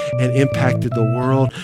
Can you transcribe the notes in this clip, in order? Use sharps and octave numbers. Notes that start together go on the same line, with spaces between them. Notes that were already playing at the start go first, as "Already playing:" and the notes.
Already playing: D5
B2
A2 E3
B2 E5
B2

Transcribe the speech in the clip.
and impacted the world.